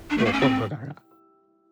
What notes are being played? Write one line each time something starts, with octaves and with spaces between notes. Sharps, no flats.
D4
A3
A#3
C#4
C4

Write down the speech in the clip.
我会不会感染？